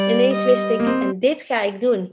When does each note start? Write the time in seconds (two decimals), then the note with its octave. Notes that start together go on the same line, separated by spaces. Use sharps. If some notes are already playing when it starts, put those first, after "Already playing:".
Already playing: G3 D5
0.32 D#5
0.80 A#3
0.87 C4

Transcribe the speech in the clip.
Ineens wist ik, en dit ga ik doen.